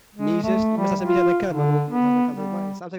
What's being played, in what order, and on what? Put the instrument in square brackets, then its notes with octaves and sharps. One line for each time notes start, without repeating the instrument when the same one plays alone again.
[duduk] G#3
A3
G3
F4
D3
B3
G3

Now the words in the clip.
mijas, mas estás a mijar na cama, não, não estás na casa de banho, sabes